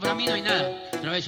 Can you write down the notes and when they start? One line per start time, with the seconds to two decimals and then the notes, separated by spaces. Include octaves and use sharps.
0.05 E3
0.27 E3
0.49 F#3
0.93 E3